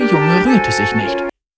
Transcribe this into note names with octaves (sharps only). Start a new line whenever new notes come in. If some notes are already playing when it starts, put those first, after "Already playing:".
Already playing: D4 G4 A#4
A#5
A5
F#4 A4 C5 G#5
C#4 F4 A#4 C#5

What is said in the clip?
Junge rührte sich nicht.